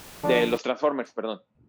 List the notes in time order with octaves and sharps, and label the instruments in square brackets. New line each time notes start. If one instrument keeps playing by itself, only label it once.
[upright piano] D3 F3 [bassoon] D4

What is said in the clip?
De los Transformers, perdón.